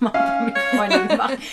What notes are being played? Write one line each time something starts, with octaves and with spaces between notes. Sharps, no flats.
C#4 F5
C#5
F#4